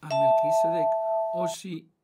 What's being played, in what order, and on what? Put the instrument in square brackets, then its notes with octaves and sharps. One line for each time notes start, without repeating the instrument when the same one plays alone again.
[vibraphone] E5 A5